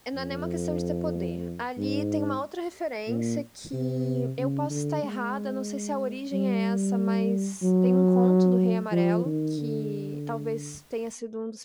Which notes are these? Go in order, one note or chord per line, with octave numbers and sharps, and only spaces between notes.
F2
G#2
A#2
C3
C#3
D3
G#3
G3
F#3
F3
D#3
D3